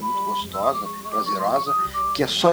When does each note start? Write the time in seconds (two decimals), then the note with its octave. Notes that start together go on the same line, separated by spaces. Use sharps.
0.01 B5
0.53 E6
0.62 D#6
0.73 D6
0.84 C#6
1.04 C#6
1.11 D6
1.26 C#6
1.39 C6
1.53 C#6
1.66 D#6
1.93 D6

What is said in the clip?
muito gostosa, prazerosa, que é só